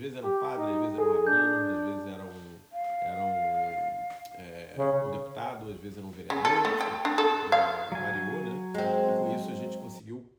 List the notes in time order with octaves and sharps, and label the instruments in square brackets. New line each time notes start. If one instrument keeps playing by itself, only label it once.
[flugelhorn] G4
D#4
[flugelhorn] G#4 [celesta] A4
[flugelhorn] D4 [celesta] G6
[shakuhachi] F5
[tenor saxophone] C#3
[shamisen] C#3
A4
A3
G5
D4
A4
F5
[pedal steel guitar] F#3 G#5
[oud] G#3 C4